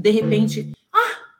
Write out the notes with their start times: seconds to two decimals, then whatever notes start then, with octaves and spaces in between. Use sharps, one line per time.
0.22 D3 A3 E4 B4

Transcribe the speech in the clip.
De repente, ah,